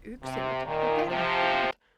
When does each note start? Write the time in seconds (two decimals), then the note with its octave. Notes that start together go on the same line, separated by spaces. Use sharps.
0.23 C3
0.65 A#2 D#3
1.07 C3 F3